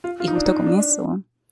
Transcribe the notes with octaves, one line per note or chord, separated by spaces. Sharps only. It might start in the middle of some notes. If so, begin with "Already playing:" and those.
F4
F4
D#4
D4
D#4
D4
D4